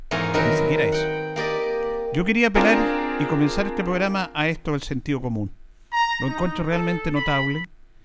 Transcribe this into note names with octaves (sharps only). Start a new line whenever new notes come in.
E2 G#2 A#4 C#5 F5 G#5
D#3 F#3 C4 D#4 A#4 B4
F#5 G5
A#3 G4 D5 D#5
C4 D4 F4 G#4 A#4
A#5
D#4
A4
B5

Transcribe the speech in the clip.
Ni siquiera eso. Yo quería apelar y comenzar este programa a esto del sentido común. Lo encuentro realmente notable